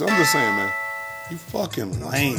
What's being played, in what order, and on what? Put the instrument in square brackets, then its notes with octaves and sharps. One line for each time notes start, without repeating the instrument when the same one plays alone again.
[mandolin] C#5 E5 A5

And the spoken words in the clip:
I'm just saying, man. You fucking lame.